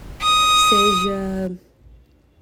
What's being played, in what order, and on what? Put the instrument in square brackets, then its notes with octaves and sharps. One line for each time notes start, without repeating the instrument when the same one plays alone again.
[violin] D#6